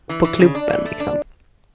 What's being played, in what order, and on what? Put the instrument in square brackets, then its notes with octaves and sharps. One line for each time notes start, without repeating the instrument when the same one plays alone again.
[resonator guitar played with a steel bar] E3
E3
C#3
D4
E3
A3
D4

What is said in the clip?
på klubben. Liksom.